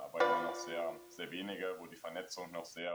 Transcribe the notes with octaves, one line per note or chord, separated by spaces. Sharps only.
F4 B4 D5